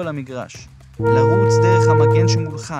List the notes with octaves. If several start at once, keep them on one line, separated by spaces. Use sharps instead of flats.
A2 A#4